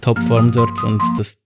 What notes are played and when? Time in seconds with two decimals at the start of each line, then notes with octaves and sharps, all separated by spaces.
0.16 G2 F3 A#3 F6
0.37 D#6
0.58 C6
0.78 D#6
1.00 F3 A#3 C6